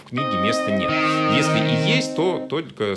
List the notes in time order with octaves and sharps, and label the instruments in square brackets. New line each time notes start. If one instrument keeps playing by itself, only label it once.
[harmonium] C4 D#4 [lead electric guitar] D#5
[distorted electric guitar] D#3